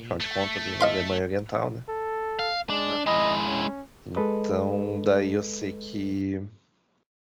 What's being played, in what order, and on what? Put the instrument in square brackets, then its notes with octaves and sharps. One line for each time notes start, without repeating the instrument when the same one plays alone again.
[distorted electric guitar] A3
[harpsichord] D#5 F5 C6
[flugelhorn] A4
[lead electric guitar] F5
[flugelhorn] G#3 [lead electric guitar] D4
[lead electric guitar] G#3 E4 [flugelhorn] D#5
[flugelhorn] C#4
[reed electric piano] G#3 A4 B4 D#5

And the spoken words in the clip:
Afinal de contas, a Alemanha Oriental, né? É. Então, daí eu sei que